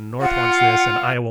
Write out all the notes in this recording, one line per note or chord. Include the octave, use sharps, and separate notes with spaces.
F4 F#5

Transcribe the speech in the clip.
the North wants this and Iowa